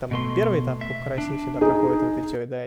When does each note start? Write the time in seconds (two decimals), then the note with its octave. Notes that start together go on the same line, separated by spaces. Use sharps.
0.11 B2 A3 C6
0.81 E5
1.18 D4
1.61 D#4 G#4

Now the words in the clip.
Там первый этап Кубка России всегда проходит в этой тёе, да.